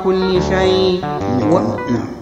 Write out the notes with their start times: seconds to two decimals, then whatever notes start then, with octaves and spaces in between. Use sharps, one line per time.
0.22 A#4
0.35 D2
0.63 G#2
1.03 D3
1.20 G2
1.41 G#2
1.78 B4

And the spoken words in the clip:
كل شيء. و...